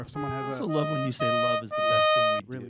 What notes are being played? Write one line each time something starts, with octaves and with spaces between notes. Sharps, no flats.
G#4
D#5
D#5
D#5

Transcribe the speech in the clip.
If someone has I also a love when you say love is the Yeah, best thing we really.